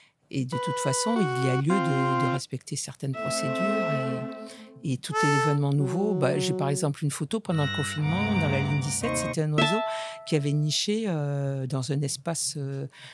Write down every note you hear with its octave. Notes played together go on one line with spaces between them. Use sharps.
B4
F#4
C4 F4
A3 C4 E5
A4
F#3
G2 E6 F#6 A#6
D2 G2 C3 F#5 A#5 D6
D#2 C3 C5 D#5 C#6
E5 A5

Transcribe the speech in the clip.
et de toute façon, il y a lieu de, de respecter certaines procédures et, et tout événement nouveau. Bah, J'ai par exemple une photo pendant le confinement dans la ligne 17. C'était un oiseau qui avait niché euh, dans un espace euh,